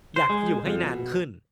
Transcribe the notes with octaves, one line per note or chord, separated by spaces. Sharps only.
C5
G#3
F2
B2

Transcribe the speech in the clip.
อยากอยู่ให้นานขึ้น